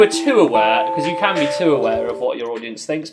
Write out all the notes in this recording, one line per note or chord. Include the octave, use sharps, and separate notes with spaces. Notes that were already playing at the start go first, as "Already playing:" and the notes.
Already playing: E4 G5
E4
C5 A5
C5
D5
G4